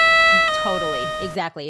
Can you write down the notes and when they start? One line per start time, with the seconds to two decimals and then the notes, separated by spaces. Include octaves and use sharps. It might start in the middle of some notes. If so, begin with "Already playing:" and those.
Already playing: E5
0.48 D#5